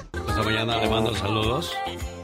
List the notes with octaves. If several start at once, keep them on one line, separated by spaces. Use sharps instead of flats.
A2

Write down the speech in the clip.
Esta mañana le mando saludos.